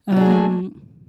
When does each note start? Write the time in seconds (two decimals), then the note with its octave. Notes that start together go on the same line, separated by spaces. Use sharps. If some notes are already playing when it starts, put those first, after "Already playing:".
0.12 F4
0.17 D4
0.21 G#4
0.26 A#3
0.30 A3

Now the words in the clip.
euh,